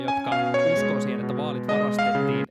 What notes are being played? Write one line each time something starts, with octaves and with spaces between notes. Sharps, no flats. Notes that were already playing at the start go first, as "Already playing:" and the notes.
Already playing: C#4
G#5
B2 F5
C#5
G#3
B2
G#3 D#5
F5
C#3